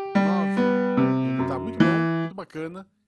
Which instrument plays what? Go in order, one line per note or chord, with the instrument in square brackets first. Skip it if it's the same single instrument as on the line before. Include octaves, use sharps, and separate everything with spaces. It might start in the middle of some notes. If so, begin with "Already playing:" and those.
Already playing: [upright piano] G4
G3
B3
C3
F#2
E3